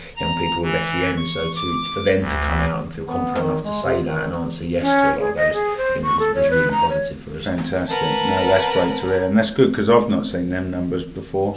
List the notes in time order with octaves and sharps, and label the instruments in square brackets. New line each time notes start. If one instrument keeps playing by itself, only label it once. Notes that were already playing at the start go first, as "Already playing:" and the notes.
[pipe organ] A#5
E3
C#6
D6
D2
[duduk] B3
D#3
G#3
C3
D#3
[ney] C#4
G#4
D#5
G#4
C5
C#6
A4
C#5
B4
A#5
C#5
[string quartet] A#4 B4 F#5 A5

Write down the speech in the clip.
young people with SEN, so to for them to come out and feel confident enough to say that and answer yes to a lot of those things was, was really positive for us. Fantastic. No, that's great to hear, and that's good because I've not seen them numbers before,